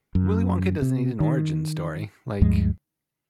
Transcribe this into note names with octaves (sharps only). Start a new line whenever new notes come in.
F#2
C3
D#3
D2 G2 F3 G#3